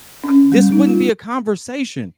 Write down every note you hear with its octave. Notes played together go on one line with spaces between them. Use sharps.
C#4
G3
D#4
F4